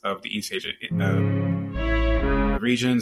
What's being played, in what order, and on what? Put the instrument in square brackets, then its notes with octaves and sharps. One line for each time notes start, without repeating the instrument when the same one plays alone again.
[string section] G#2 C#3 [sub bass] F3
[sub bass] A1 [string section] E4 C#5
[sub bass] F1 [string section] C#2 C#3